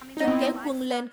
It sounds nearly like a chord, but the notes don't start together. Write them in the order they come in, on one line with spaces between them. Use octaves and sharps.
D#4 D#5 B3 C4 E4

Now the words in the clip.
Chúng kéo quân lên